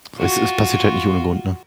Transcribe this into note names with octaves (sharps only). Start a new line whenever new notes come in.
F4 F#4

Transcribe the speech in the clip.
Es, es passiert halt nicht ohne Grund, ne?